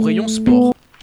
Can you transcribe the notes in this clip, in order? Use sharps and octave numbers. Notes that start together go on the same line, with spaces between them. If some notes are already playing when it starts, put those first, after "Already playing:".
Already playing: A3
B3